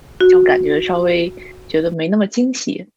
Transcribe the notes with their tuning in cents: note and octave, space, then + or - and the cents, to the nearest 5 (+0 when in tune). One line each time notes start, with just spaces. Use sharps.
F#4 -10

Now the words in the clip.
就感觉稍微觉得没那么惊喜。